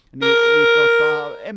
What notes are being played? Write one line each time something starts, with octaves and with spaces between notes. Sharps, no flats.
A#4